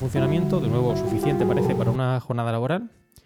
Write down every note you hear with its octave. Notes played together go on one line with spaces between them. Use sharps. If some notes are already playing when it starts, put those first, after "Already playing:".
Already playing: F#2
G3 E4 F#4
D3
G2
G2 E4 F#4
F4 G4
G3
F4 G4
F#3 F#4 G#4
B4
A#4
B2 G4 A4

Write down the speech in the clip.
funcionamiento, de nuevo suficiente parece para una jornada laboral,